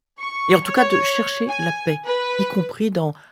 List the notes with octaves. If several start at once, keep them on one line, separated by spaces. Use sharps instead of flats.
C#6
C#5
G#5
B4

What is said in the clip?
Et en tout cas de chercher la paix, y compris dans